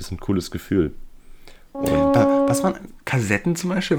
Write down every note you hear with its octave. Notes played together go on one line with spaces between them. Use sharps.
C#4